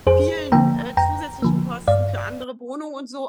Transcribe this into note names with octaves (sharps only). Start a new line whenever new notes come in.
F2 G#4 C5
D3 F3 A#3 G5 A#5
F2 G5 A#5
D3 F3 A#3
G2 D5 F5